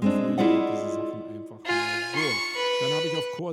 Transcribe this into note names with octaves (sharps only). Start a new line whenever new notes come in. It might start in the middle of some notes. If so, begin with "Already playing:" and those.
G#3 C4 D4
E4 F4 G#4 D5 D#5 F#5
F4 G#5
C#6
B4